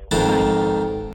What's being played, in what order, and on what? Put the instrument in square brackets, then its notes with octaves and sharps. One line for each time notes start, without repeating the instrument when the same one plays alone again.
[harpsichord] F2 G#2 D#3 F4 F#5 A5